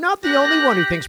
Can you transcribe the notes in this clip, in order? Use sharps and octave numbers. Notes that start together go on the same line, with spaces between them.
G4 F#6 A#6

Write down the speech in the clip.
not the only one who thinks